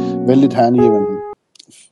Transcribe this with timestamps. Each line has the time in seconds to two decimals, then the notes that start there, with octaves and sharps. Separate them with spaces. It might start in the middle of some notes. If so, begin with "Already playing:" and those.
Already playing: B2 F#3 A#3 C#4 F#4
0.78 G#4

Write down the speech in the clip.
väldigt hängiven